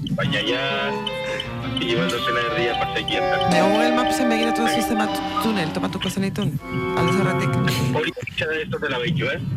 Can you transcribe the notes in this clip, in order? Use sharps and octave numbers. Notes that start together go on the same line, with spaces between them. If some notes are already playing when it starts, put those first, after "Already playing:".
C#3
B4
G#3
A5
C5
A#2
C4
G3
D5
B3
G4
F#4 G4 C#5
D#4 D5 G5
F#2 B5
F3 C4 F#4 C#6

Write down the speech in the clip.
Baina ja, baki igual dozena erdia paseki ezak. Baina Google Mapsen begiratu duzu zenbat tunel topatuko zenitun, aldez horretik. Hori itxada ez dutela behitu, eh?